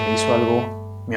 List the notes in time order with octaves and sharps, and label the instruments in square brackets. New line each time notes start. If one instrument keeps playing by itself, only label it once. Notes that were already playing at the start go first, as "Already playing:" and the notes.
Already playing: [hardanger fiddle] A3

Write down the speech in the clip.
me hizo algo, me